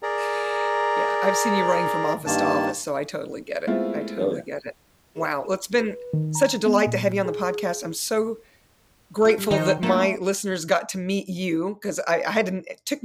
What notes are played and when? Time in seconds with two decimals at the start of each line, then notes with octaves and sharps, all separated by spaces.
0.03 G#4 A#4 D5 A#5
2.26 G2 D#3 A#3 A5
3.67 G#3 A3 B3 C4 E4 F4
5.75 B4
6.13 D#3
6.35 A#5
6.66 B3
6.86 A#2
7.26 G#4
9.25 F4
9.38 G3
9.51 D#3 D#4 A4 C5
9.83 A3 A#3 D4 F4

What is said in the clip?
Yeah, I've seen you running from office to office, so I totally get it. I totally get it. Wow. Well, it's been such a delight to have you on the podcast. I'm so grateful that my listeners got to meet you because I, I had to, it took